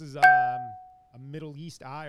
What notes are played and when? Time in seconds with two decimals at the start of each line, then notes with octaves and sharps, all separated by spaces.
0.23 F#5 G6